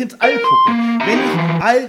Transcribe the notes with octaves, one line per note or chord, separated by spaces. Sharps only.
A#4
C6
A#3
E5 A#5
D#4 G4
E3 F3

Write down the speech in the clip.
ins All gucke, wenn ich all